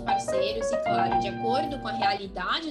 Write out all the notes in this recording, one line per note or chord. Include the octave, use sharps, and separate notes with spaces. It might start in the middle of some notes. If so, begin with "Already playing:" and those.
Already playing: C2 A#2
G5
D#5
C5
C#5
C#5
D#5
C2 A#2 F5
G5
G5
G5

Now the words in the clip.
parceiros e, claro, de acordo com a realidade